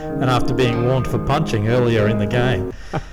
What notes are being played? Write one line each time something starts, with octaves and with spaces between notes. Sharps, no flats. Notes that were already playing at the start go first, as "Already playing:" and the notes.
Already playing: D#3
C#3
F3 A#3 F4
D#3
D#2 F3
D#3 G#3 D#4
G#2
D#3 F#3 A#3
C2 G#3
C3 F#3